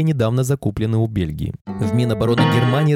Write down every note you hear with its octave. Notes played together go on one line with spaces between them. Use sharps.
G2 F#4
A3
B2
D#3 F3 B3 A#4 G#5
G#4